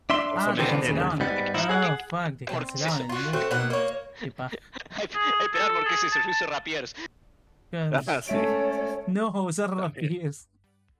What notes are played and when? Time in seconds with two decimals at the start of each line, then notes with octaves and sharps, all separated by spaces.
0.10 D4 E5 C6
0.58 D3 E3 G3 B3 C4 D4
0.85 D#2 C#3
1.20 G#2 G3 B3
1.54 F3 D#4 E4
1.69 G#4 F#5
2.49 C4
2.88 A#5
3.09 F4 F#4
3.33 A3 C4 F#4
3.51 B2 A#3 D#4 F#5
3.70 A#3 C#5
5.15 G#4
5.53 A4
5.86 G#4
6.12 A5
8.28 G#3 A3 C#4 C#5 E5 D7